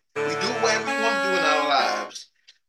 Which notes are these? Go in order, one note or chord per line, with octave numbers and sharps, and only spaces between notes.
A2 D3
C#4
G#3 C4 D4 D#4 F4 F#4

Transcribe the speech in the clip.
we do whatever we want to do in our lives,